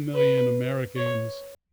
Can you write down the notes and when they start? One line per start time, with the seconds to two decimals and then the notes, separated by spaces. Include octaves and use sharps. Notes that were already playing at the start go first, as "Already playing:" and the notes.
0.15 B4
0.97 C#5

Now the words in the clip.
million Americans